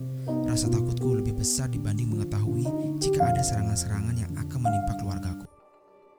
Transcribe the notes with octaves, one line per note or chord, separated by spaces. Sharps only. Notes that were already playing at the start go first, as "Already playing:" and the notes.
Already playing: C3
B3 D#4
B2 F4
B3 G4
B3
D3
F3
D3 F4
D#4
D3
G4
F2 F5
F2
F2
D3
G2 F5
G2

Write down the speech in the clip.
Rasa takutku lebih besar dibanding mengetahui jika ada serangan-serangan yang akan menimpa keluargaku.